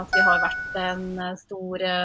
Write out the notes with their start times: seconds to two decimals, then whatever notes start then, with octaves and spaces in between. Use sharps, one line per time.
0.13 F#5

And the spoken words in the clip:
At vi har vært en stor,